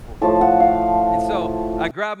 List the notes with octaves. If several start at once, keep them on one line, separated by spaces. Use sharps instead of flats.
A2 F3 A3 A5
F#5
F5